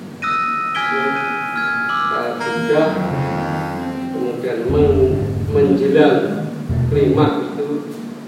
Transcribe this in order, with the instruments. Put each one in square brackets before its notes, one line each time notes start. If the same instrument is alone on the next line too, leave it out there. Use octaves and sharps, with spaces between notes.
[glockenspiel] D#6 E6 F#6 A#6 D#7
G#5 F6 G#6 B6 D7 G7
F#6 D#7
F6 G#6
D6 E6 F#7
[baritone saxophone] A#3
[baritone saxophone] F2 [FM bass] F#3
[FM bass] C#3
D#3
C4
[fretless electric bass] D1 F2 D3 C#4
F1 B1 G#2 D3
F#3
E2 B2 A3
D3 D#3
A2 C#3